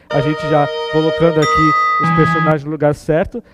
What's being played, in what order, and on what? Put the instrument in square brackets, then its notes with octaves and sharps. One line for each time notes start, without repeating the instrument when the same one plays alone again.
[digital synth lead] A#4 [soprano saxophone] D#5
[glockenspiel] D#6 B6
[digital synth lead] E3 [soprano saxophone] G#5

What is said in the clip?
A gente já colocando aqui os personagens no lugar certo.